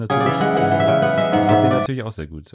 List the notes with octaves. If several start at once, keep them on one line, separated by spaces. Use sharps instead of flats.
C#3 G#4
D5
E3 E5
G#3 F#5
E3 F#5
E3
E5
C#3
B3 F#5
G#3 E5
G#2 F#5
G#2 E5
D5